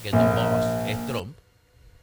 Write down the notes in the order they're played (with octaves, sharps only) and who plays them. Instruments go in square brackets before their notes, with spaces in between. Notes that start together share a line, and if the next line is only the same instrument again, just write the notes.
[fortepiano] A#1